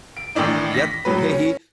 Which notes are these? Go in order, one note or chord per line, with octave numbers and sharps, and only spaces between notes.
D7
A2 D#3 E3 D4 D#4
A#6 B6
A2 F#3 B4
C#4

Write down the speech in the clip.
यात कुठेही